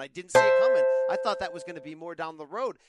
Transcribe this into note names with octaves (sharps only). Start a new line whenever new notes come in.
C5 E5 A5